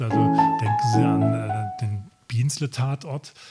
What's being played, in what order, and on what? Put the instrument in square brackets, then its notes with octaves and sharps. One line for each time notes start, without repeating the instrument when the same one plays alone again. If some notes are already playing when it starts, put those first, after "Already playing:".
[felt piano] E3 A3 C#4 G#5
A5
G#5
E3 A3 C#4 F#5
E5
F#5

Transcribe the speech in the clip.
Also denken Sie an äh, den Bienzle-Tatort.